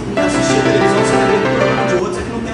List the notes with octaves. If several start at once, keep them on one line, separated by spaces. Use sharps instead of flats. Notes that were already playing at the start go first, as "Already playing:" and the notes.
D4 E5
C3 E4
C3 G4
C3 E4
G3 G4
C3 A4
C3 G4
G3 A4
C3 C5
C3 D5
C3 G5